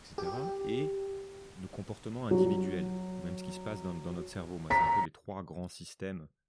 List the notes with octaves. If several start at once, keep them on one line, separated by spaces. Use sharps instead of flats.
G4
F#3
A#5 B6